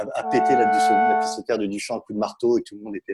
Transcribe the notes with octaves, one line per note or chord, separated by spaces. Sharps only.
A3 F#5